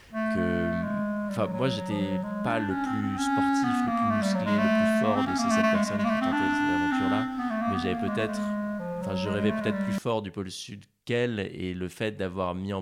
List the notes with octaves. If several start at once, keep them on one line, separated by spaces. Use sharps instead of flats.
A3
A3
G#3
G3
F#3
F#3
F#3
F#3
F3
F#3
G#3
D4
C#4
C4
C4
C#4
B3
A#3
A3
G3
F#3
G#3
A3
A#3
C4
C#4
A#3
A3
A3
G#3
G#3
G#3
A#3
A3
C4
D4
C4
B3
A3
A#3
B3
A#3
G#3
A3
G#3
F3
F#3
G#3
G#3
A3
G#3
G3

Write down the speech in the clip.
Que, enfin, moi, j'étais pas le plus sportif, le plus musclé, le plus fort de ces sept personnes qui tentaient cette aventure-là, mais j'avais peut-être enfin, je rêvais peut-être plus fort du pôle sud et le fait d'avoir mis en